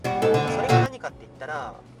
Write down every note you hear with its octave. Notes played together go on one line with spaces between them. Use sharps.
G3 F#4
G#2 A4
D3
F2
A#2 D3 F#4